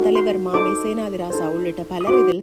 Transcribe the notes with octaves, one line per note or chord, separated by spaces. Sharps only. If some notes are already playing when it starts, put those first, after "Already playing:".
Already playing: D#4 F#4 A#4
C6
D#4 A4 C5 D6
D#4 A4 C5
D#6
D#4 F#4 C5 D6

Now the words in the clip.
தலைவர் மாவை சேனாதிராசா உள்ளிட்ட பலர் இதில்